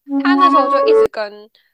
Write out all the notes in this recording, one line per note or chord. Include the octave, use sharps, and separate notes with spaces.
C#4
C#4
D4 C#6
C#5
C#5
A4